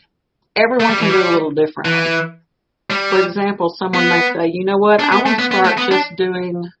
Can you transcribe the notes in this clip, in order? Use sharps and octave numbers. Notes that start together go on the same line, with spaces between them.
A3
G3
E3
G3
E3
G3
B3
D4
B3
A3
B3
B3
A3
B3
D4